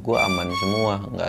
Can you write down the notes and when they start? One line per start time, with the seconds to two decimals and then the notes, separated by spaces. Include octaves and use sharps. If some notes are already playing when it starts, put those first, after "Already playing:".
0.15 D6
0.53 C#6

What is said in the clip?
gue aman semua. Nggak